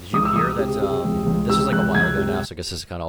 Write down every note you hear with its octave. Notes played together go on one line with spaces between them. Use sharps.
C#2 D#6
E6
C#2 D#6
C3
C3
C#2
C#2
C3 E6
C#2 F#6
C#2 G#6
C3